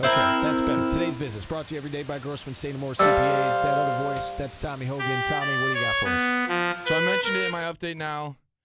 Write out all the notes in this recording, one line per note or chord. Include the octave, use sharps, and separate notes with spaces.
C4 E4 A#4
G3 A4 C5 E5 F5 E6
G4
D5
C#5
B3
F3
B4
A#4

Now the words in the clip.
Okay, that's better. Today's business brought to you every day by Grossman. Moore CPAs. That other voice, that's Tommy Hogan. Tommy, what do you got for us? So I mentioned it in my update now.